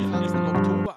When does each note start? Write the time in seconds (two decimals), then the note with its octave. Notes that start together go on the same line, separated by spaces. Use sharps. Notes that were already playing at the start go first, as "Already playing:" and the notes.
Already playing: G2
0.13 F3
0.34 F3
0.55 G2